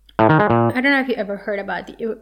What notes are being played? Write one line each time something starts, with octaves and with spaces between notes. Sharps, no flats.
A2
D#3
G#3
A#2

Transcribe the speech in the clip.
I don't know if you ever heard about the.